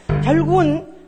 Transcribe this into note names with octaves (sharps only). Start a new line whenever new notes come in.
G1 C#3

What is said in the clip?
결국은